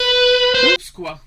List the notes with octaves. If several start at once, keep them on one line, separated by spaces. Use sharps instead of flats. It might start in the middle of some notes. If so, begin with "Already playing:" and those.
Already playing: B4
C5